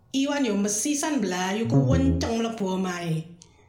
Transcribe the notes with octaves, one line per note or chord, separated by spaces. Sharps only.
A#2
C#3
B2
E2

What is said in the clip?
Iwan yo mesisan blayu ku wenceng mlebu omahe.